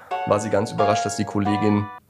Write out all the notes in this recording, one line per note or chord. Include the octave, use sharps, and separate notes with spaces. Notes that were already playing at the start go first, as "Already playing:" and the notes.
A4 C#5 F#5
A#4 C#5 F5 G#5
B4 D5 F#5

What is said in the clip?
war sie ganz überrascht, dass die Kollegin